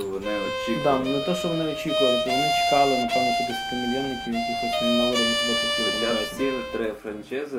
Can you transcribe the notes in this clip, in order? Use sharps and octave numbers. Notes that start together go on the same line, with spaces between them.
C5
D#5
D#5
F5
F5
G5
F5
D#5
D5
C5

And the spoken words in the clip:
вони Да, очікували. ну не те, що вони очікували, то вони чекали, напевно, що 10 мільйонників якихось на уровні з Battlefield. Хоча всі три франчизи